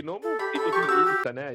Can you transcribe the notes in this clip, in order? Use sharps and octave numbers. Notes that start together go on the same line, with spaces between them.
A4
G4 B5
A4 B5
G4 C#6
D6
F#4 E6
G4